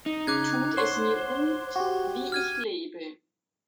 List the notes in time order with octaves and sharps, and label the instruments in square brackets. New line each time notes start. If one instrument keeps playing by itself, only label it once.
[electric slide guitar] D#4
[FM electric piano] C#3 [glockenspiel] D6 F#6 G#6
[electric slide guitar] C5 [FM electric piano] C#5 F#5 C6
[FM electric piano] F#4 G4
[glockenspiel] F6 G#6 D#7